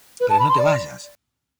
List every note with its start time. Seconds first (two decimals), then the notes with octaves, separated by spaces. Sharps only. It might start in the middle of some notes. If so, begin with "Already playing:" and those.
0.20 B4
0.30 A5
0.39 B5
0.49 C6
0.58 D5